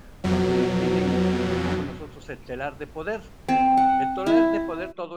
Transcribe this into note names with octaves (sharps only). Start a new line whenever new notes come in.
F2 B2 F#3
C4
F#5
E4